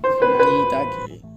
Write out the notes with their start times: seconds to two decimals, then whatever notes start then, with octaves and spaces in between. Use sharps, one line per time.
0.04 C5
0.22 B4
0.39 B4